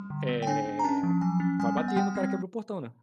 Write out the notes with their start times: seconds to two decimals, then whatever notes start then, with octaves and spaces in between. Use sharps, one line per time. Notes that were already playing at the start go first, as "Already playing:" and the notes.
Already playing: G3
0.10 D3
0.29 B3
0.42 G5
0.47 D4 G#5
0.66 D4
0.79 A#5
0.84 C#4 A5
1.03 F3
1.21 F#3 G#5
1.40 C#4
1.60 G3 G#5
1.77 B3
1.88 F#5
1.96 G3 G5
2.16 C4